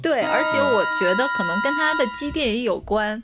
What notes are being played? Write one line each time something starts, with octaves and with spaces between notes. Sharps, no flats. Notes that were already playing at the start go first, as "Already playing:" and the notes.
D#4 B5 F6 A#6